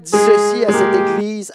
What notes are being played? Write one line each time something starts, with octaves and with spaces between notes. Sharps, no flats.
G#3 G#4
G#3
A#3 G4